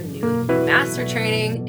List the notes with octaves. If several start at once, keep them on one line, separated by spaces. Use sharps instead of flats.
A#3
E4 F#4 B4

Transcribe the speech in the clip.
New You master training.